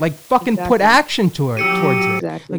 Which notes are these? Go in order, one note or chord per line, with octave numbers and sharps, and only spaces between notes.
F#3 G4 E6 C#7 D#7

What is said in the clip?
Like fucking put action to it towards it. Exactly.